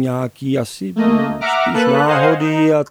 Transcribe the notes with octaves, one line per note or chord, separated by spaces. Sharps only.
A3 A#3 D#5
E5 F#5 A#5 D6 F6
A#3 A4 B4 F#6
C5 D#5 F5 F#5 G#5
D#4